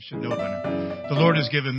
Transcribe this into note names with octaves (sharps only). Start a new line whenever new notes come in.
C#3 E3 G#3
D5
E5
F#2 C#3 E3 D5
D5
E5
B2 A3 C#4 E4 D5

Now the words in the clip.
should know by now. The Lord has given